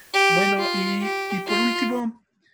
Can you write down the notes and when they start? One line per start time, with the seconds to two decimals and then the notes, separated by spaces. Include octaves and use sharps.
0.14 G4
0.58 F4
1.02 G4
1.48 F4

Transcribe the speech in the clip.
Bueno, y, y por último,